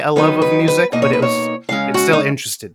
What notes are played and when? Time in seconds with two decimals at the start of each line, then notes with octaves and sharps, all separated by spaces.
0.16 D#3 F#3 B3 D#4 B4
0.42 B4
0.68 B4
0.92 B2 A#3 D#4 D#5
1.02 C#5
1.13 B4
1.22 C#5
1.69 C#3 G#3 C#4 F5
1.94 F#4
2.13 D#4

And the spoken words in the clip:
a love of music, but it was, it still interested